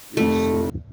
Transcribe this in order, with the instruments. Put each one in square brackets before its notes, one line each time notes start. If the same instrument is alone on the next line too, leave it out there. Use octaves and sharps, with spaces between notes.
[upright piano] F1 F2 D#3 [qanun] A3